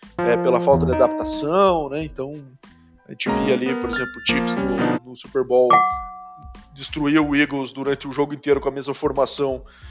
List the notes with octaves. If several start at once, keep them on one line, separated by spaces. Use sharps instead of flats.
F3
E2
D#4
B2 G#3 A#3 C#4 D#5 A#5
B3 A#4
F6 A6
F3 A#3
G3 C#4
B2 D3 F3 B3 D4 D#4
F#5 D6